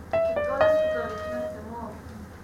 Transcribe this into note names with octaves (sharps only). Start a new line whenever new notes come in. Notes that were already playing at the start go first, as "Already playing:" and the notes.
E5
D5
D#5